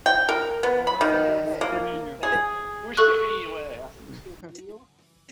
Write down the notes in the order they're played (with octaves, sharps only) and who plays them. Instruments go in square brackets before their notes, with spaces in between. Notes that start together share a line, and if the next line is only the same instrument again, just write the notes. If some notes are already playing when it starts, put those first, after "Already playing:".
[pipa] G5
A#4
B3
B5
D#3
A#3
G#4
[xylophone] A4 C#6 F#6